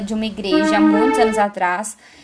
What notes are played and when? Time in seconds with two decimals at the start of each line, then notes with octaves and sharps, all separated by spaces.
0.51 D#4
0.92 A4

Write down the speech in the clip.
de uma igreja há muitos anos atrás.